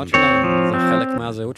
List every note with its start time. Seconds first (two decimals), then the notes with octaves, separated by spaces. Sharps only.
0.14 C4 C#5
0.44 F3
0.74 C4